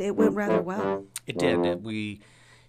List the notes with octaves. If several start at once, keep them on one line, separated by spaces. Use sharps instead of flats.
G2
F2 A2
G2
F2